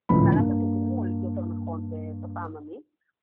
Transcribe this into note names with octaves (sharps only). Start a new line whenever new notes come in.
G#1 C#2 A2 F3 B4 B5
G2 A#3